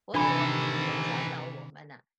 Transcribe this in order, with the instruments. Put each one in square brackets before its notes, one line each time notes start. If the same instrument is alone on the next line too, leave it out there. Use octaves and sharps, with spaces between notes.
[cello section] C3 D#3 [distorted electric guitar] E3 A4 [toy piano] D4 B5